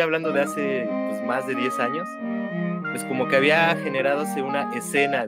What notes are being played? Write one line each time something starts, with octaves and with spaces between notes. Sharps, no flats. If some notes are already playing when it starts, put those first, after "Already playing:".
D#3 G3 D#5
F5
D#5
F3 G#3
G#3 C4
G#3 C4
A#3 C#4 D#5
G3 A#3
F3 G#3
D#3 G3 F5
D#5
D#5
C#5
C5
F4
G3 A#3 G4
G3 A#3 G#4
F3 G#3
F5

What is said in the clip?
hablando de hace pues, más de 10 años, pues como que había generadose una escena